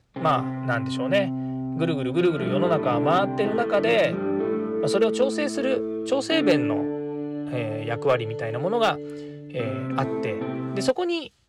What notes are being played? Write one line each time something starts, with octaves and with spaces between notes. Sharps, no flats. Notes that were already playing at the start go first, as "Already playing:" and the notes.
C3 C4
F3
A3
G2 G3
A2 A3
D3 D4
C3 C4
A2 A3
D3
F3
G2 G3
A2 A3
D3 D4
C3 C4
C4
A2 A3
C3 C4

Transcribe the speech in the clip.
まあ、なんでしょうね。ぐるぐるぐるぐる世の中回ってる中で、まあ、それを調整する調整弁の、えー、役割みたいなものが、えー、あってでそこに